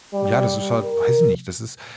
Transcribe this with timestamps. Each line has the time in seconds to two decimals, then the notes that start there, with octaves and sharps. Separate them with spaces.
0.14 G3
0.83 A#4